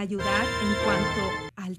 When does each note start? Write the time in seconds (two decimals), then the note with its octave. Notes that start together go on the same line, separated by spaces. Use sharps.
0.18 D1 E2 E4 A#4 C5 C6 A6
0.79 D#3 A4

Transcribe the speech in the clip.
ayudar en cuanto al